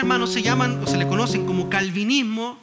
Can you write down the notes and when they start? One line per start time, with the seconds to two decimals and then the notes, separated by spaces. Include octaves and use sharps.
0.02 F#3
0.45 C#3
0.87 C#3
1.29 F#3